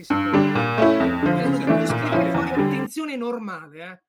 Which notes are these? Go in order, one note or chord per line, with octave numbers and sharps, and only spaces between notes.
G2
D3 G3 D4
A#2
A3 C#4 E4
F2
D3 F3
C#3
E3 A3 D4
A#2
F3 C#4 E4
E2
D3 G3